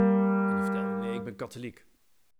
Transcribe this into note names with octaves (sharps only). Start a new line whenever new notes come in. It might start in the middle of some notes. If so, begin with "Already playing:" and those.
Already playing: G3 A#3